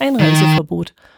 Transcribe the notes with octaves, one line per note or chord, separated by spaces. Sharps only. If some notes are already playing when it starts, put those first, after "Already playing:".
D#3